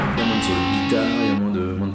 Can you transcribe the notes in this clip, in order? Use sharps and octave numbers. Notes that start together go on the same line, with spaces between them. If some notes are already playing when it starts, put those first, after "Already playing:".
C#4 G5